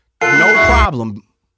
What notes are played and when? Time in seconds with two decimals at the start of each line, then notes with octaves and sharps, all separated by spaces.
0.21 F4 A4 F#6 C7
0.35 D2
0.54 G#3 E4 F#4 C#6
0.69 C#2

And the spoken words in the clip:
No problem.